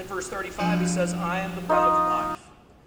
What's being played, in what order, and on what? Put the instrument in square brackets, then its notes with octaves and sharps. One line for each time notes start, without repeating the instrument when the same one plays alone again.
[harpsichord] D3 F3 G3
[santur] D#4 F4 D#6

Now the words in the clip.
in verse 35, he says, I am the bread of life.